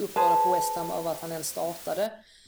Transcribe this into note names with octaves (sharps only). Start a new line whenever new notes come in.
G#4 B4 C5 A5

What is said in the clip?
upprörda på West Ham över att han ens startade